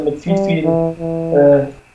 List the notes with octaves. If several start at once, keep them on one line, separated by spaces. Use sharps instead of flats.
G3
E3
E3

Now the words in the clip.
mit viel, viel äh,